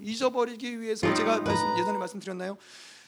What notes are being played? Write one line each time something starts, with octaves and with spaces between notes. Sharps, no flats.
A2 G3 D#4 F4
B4 A#5